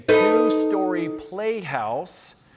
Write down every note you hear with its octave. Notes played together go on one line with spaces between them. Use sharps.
D#4 A4 B4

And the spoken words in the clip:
two story playhouse